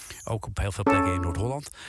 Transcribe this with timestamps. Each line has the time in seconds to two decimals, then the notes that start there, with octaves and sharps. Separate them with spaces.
0.87 C#4 A4